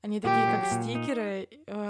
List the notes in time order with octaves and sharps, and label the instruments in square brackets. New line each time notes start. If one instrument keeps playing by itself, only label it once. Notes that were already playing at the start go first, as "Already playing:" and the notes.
[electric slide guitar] A#2 [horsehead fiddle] G4
[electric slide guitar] F#3
A#2
D#4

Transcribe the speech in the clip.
Они такие, как стикеры.